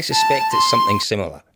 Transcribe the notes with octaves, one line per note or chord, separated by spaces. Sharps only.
A5
C6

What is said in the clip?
suspect it's something similar.